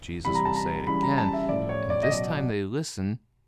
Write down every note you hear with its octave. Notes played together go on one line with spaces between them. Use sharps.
C3 E3 G3 B5
A#5
A5
A#5
C#3 E3 G3 B5
A#5
A5
E5
A2 F3 D5
C#5
D5
D#5
B2 F#3 D5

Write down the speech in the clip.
Jesus will say it again. And this time they listen